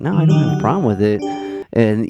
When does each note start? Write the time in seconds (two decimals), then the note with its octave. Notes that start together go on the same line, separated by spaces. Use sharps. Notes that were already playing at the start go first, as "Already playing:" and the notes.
0.13 D#3
0.29 D3 F#3 D#4 G4
0.49 F#5
1.19 D4 G4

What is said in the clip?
no i don't have a problem with it and